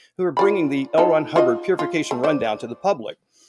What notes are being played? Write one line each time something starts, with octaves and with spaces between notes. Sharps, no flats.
F4 D5 B5
D#4 F4 A4
F4 F#4 D#5
F4
A3
C5 D5